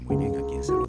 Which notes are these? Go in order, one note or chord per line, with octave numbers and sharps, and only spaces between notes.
C#2
F#4